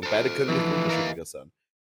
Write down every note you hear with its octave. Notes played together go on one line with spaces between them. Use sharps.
A4 C5
D3 E3 F3 A3
A#4 D#5 F5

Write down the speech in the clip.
Und beide könnten nicht unterschiedlicher sein.